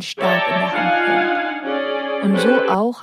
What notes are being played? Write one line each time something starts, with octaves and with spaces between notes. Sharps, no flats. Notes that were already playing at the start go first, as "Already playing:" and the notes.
C#5 D5 E5 G5 A5 A#5
D4 D#4 F4 F5 F#5 G#5
C#4 G#4 D5
C#4 G4 A4 B4 C5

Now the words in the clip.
Stab in der Hand hält und so auch